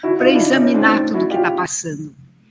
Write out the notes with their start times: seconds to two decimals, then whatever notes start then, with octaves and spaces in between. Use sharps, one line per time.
0.03 E4 F#4
0.19 D#4 F4
0.34 D4 E4
0.50 C#4 D#4
0.63 C#4 D#4
0.74 C4 D4
0.87 A3
1.14 E4 F#4
1.30 F4 G4